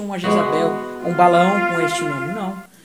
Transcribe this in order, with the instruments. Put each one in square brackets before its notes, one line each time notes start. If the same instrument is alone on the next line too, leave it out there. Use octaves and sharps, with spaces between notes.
[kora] G#3 B3 F#4
[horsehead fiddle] F4 F5